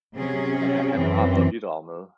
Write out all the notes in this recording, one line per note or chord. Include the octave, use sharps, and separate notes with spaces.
C3 F#3 C#4 G#4
F#2 E3 C4